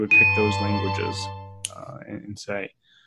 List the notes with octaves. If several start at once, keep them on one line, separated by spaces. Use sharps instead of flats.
G2 A5 C6 D#7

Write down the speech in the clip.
would pick those languages uh, and, and say.